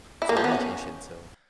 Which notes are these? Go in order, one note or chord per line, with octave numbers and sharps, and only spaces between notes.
E4
A#3
F3
B3
C#4